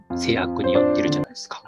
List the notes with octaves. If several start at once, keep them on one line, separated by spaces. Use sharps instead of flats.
F2 F4 F5
F3
C5
C4 D4 D5
D3